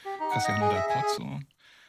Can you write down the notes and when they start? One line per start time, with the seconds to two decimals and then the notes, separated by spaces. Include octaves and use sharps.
0.05 G4
0.20 D#4
0.31 F#5
0.44 D#5
0.61 G#4
0.76 E5
0.90 G#5
1.02 G#4